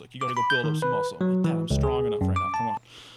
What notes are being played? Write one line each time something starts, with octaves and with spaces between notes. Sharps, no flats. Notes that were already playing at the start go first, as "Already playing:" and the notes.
D6
B5
G6
D#3
B4
F#3
E3
C#2
G#4
F#2
D6
A5